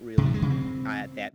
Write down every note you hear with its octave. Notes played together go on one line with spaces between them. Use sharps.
C3
G3
G#3
C#3
C4